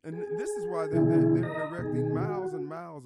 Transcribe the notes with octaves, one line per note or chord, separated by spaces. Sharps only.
G#4
B2 D3 E3 E4 G#4
D#5 A#5
B2 D#3 G#4
F#4